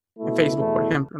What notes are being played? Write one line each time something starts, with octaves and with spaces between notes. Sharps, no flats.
B2 A3 E4
E2 B2 A3